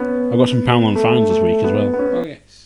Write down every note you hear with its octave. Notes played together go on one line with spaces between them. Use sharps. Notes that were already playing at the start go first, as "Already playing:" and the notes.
Already playing: B3 C#4
A3
A3
B3
B3
C#4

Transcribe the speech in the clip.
I got some Poundland fines this week as well. Oh yes.